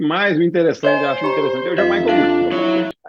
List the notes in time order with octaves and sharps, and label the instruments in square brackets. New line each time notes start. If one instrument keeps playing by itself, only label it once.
[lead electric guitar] C5 [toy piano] C#5 D#5 G#5
[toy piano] G4 A#5 B5
[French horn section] F2 D#4 F4 [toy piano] D#5 [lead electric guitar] E5
[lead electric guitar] D4 [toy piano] F5
[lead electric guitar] F#3 C#5 [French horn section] E4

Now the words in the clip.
mais interessante, acho interessante, eu já Michael Green, para falar a verdade.